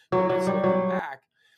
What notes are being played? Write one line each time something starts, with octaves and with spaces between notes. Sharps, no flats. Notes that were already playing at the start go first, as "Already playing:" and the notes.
F#3
F#3
G3
F#3